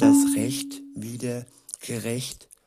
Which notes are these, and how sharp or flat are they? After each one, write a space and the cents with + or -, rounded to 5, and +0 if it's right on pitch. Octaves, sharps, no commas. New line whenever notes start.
C#4 +10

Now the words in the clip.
das Recht wieder gerecht